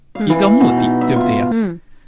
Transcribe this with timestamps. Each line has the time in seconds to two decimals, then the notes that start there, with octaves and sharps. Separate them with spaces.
0.15 F5
0.30 E3
0.61 B2
0.77 D#4
1.01 E5
1.16 F4